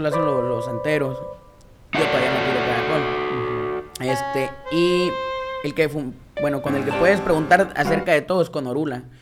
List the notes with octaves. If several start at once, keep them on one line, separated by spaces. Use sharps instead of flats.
B4 C5 D5 B5 D6
D#4 E4 F#4 A4 C#5 D5
C#4
C5
D5
G#2 C4 C#4
G4 D5 A5
G3 G#3 F#4 B4 F5